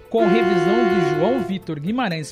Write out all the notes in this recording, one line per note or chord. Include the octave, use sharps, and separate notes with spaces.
F4 F#4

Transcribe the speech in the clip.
com revisão de João Vitor Guimarães